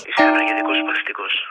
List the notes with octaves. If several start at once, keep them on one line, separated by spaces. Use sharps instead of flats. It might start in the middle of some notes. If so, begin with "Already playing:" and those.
D#4 D5 E5 G5 A#5 D6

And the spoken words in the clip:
Είσαι ενεργητικός παθητικός.